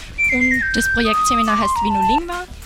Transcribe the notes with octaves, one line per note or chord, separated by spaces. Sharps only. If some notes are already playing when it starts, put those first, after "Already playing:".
D7
C7
C7
A#6
G6
D#6
D6
C6
A#5
A5